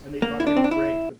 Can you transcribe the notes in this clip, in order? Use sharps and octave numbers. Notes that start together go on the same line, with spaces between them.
A#3
E4
D4
C4
D4
E4